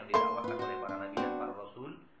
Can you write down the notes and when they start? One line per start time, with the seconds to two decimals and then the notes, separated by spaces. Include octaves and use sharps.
0.14 A3 A#3 E4 C6
0.44 F4 B4
0.59 F#4 C5
0.89 D4
1.17 B3 C4 D4 F#4